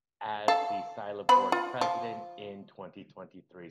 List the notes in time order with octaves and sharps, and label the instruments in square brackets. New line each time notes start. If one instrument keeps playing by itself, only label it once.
[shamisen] A4 F5
B3 C5 B5
F4
F3